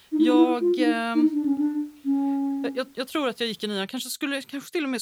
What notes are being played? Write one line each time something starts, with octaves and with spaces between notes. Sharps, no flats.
D#4
E4
D#4
E4
F4
D#4
D#4
D4
C#4
D4
C#4